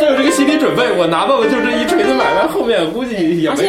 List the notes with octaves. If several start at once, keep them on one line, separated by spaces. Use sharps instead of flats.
D5
C5
G4
D#4
D#4
D4
D4
D#4
F4
G4
A#4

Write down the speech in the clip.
都有这个心理准备。我拿到的就这一锤子买卖，后面估计也而且。